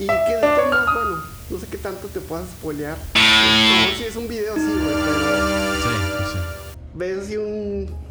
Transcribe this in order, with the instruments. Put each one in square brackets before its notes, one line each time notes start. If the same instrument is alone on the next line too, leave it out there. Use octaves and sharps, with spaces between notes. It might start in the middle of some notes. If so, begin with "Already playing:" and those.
[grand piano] E5
D4
C#5
F6
D#6
[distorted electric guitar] A2
[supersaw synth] G2 D5 F6 [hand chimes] D#4